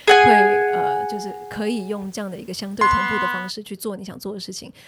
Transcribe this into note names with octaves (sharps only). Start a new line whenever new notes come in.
G#4 F#5 G#5
B3 C6